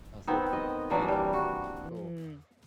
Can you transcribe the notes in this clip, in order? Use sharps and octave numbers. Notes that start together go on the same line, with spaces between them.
D#3 B3 C4
D#5
E3 F#3 A#3 D4
G3
F#4